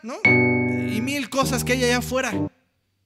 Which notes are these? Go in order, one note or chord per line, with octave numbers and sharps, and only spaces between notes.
G2 B2 C#7
D#2
G2 D#3